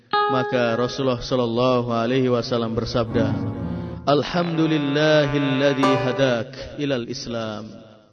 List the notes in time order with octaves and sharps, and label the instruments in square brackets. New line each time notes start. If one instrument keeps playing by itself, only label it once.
[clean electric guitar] G#4
[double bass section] A#2
G#1 F2 A2 C3 A#3 C#4
E2 A#2 F3
[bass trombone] F#1
D3
[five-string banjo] B3 G4 D5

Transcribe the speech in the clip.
maka Rasulullah sallallahu alaihi wasallam bersabda, Alhamdulillahilladzi hadak ilal Islam.